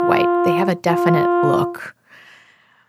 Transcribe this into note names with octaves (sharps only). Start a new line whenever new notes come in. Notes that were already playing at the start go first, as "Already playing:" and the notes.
Already playing: F4
F4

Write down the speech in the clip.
white. They have a definite look.